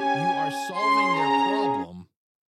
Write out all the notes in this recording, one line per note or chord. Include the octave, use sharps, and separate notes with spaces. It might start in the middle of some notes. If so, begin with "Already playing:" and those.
Already playing: C#4 G4 G#5
C#4 G#4 C6
A#5